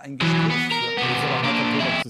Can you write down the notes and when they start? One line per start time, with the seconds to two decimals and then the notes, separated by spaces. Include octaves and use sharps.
0.21 E3 F#3
0.50 B3
0.71 A#4
0.97 C3 B3
1.43 A#2 D4
1.80 F2 E4